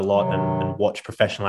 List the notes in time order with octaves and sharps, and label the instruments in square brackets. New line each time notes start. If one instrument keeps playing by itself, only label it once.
[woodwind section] F#3
C3
D#3
G2